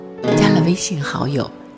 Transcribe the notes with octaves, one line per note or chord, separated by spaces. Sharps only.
B2 D#3 G#3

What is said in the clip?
加了微信好友，